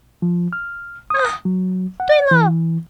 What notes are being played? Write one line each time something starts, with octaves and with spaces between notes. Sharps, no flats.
F3
F6
D#6
F#3
F#5
E3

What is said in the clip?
啊！对了，